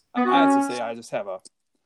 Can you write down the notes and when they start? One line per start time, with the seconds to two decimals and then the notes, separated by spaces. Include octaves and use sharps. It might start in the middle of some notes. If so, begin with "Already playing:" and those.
0.17 B3
0.25 F#4
0.33 C#4